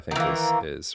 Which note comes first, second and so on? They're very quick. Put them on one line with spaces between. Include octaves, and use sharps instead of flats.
D#3 E3 A#3